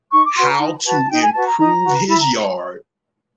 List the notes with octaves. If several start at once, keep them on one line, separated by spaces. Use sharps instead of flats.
D#4 C#6
D6
F#4 B4 C6
A#5
D#4
F#4 B4 A5
D#4 G5
G#5
F#4 B4 A5
A#5
D#4 A#5
F#4 B4
E4 B5
A#5